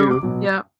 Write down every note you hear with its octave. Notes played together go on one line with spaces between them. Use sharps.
D6
B2 F#3